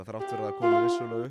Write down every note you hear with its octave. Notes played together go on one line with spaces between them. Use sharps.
G4
F4